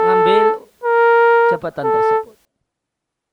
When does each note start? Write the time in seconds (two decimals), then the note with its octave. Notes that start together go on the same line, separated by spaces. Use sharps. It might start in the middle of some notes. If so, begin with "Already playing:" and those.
Already playing: A4
0.84 A#4
1.84 A4